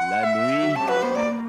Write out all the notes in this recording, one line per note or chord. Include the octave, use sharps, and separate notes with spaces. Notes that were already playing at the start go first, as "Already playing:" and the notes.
Already playing: F#5
E5
A5
B4
C5
D5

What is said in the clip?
La nuit